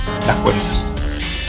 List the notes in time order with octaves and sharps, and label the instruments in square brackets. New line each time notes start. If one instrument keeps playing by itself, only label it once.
[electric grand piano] A#1 G#3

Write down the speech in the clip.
las cuentas.